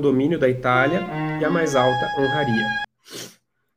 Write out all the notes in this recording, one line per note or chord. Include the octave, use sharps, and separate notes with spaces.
F4
D#3
C#4
G#5
G#5
G#5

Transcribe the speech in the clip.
domínio da Itália e a mais alta honraria.